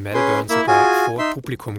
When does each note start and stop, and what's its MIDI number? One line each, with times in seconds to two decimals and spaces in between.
0.14 0.40 61
0.14 0.39 68
0.14 0.40 71
0.14 0.40 84
0.50 0.61 58
0.50 0.67 64
0.50 0.61 88
0.67 1.06 65
0.67 1.06 66
0.67 1.06 68
0.67 1.09 80
1.19 1.31 63
1.19 1.31 76
1.19 1.31 84